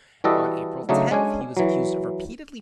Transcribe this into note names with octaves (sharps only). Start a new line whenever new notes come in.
E3 G3 F#4 A4 D#5
C#3 F#3 A3 D4 D#4
G#3 C#4 D4 G#5
E3 F#3